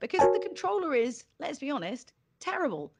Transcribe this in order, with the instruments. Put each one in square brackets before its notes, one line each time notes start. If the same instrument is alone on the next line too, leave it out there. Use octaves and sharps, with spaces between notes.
[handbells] F#4 A#4 C#5 G#5 A5